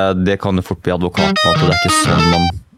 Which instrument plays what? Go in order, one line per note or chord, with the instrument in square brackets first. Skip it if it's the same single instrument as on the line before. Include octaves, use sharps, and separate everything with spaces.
[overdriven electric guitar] G3
D#5
D#3
F5
D#4
C#2
A4
G5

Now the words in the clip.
det kan du fort bli advokat på og det er ikke sånn man